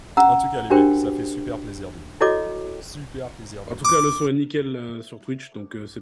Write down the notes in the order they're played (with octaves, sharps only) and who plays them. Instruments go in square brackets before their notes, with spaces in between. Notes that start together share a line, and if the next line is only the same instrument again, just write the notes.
[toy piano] C#4 F#5 A#5 E6
D4 F#4 G4 A#4 C5 G5
E4 F#4 A4 C#5 D#5 D6
[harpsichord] D6